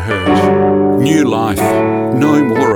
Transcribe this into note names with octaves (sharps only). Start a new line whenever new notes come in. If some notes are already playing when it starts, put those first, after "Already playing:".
Already playing: A4 B4
D5
G2 D3 F#3 C#5
A2 F#3 A3
B4
A4